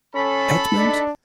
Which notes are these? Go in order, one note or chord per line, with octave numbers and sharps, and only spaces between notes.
C#4 A4 B5
D4 D#4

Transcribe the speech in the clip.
Edmund